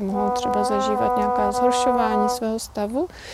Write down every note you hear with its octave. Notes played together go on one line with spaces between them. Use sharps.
B3
B3
C4
B3
B3
B3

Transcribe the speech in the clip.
Mohou třeba zažívat nějaká zhoršování svého stavu